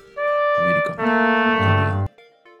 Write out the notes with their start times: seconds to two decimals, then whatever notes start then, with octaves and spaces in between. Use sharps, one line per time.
0.18 D5
0.99 A3 A#3
1.58 G2